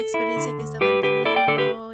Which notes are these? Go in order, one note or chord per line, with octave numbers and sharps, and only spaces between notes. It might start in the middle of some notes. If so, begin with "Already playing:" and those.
Already playing: A4
E4
D3
D2
G3 G4 B4
D3 G4 B4
E4 A4 D5
D5 G5
D3 A4 D5
G4 B4